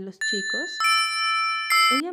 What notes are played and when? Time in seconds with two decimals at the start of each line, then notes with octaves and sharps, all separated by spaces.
0.21 A6
0.80 E6 D7
1.70 E6 C7